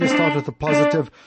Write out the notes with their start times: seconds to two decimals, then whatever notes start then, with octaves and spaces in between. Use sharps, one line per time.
0.01 C4
0.10 D4
0.69 D4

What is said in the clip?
Let's start with the positive.